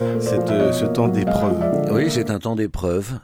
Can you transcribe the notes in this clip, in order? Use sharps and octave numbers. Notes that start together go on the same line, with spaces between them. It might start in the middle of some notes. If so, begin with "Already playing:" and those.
Already playing: A#2 A#4 C5
A3
C5 D5
F3
E5
B2 C#5 D#5
A#3
F#3
G#3 D#5 F5
F3
D5 E5
D3
A#3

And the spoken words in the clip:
cette, euh, ce temps d'épreuve? Oui, c'est un temps d'épreuve.